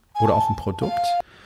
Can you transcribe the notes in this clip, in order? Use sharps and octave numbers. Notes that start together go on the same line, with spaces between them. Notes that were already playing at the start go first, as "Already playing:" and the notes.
G#5
A5
F5